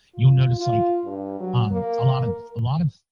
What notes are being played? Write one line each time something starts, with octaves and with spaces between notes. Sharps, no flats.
F4
F4
G2
F#3
A#3
A#4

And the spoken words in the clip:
You'll notice like um, a lot of a lot of